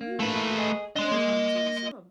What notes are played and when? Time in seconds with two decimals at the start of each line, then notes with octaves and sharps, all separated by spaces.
0.01 A#3
0.19 A3 B4
0.57 G#4 D#5
0.96 D4 D#5 C6
1.11 A#3